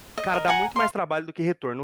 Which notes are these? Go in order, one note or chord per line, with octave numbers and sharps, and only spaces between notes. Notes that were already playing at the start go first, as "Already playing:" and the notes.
D#5
A#4 D#5
F#5 G#5 A#5
F5 C6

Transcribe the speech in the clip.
cara, dá muito mais trabalho do que retorno.